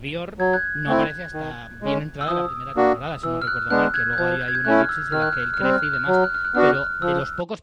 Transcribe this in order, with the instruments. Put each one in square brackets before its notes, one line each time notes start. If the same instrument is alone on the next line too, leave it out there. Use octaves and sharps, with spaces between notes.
[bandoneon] F#3 [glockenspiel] G#6
[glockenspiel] F#6 G#6
[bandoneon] A3 C4 E4
D#3
G#3 C#4
[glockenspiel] E6
[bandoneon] F3 [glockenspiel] D#6
[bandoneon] A#3 D4 F#4
[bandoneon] E3 [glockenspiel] E6
[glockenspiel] F6
F#6
[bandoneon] G#3 B3 D4 [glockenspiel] F#6
[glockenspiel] F#6 G#6
F#6
[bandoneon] F3 [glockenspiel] G6
[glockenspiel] G6
G#6
G6
[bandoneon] A3 C#4 E4 [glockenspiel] F#6
[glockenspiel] F6
E6
[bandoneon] D#3 [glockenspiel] F6
[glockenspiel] F#6
F6
F#6
F6
[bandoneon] G3 C4 [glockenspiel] F#6
[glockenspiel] F6
F#6
F6
[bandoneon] F#3 [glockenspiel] F#6
[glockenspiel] F6
F#6
F6
F#6
[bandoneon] B3 D4 F#4 [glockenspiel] F6
[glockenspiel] F#6
F6
[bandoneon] F3 [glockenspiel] E6